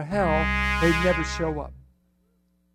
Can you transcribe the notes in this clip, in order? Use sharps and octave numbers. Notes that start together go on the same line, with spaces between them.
C2 G#3